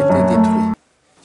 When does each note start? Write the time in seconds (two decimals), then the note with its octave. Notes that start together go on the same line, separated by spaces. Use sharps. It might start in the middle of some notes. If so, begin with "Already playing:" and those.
Already playing: D3 C#4
0.10 F#2
0.34 A3